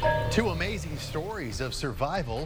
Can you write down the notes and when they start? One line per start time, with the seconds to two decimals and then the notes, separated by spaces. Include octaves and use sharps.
0.03 D5 D#5 A#5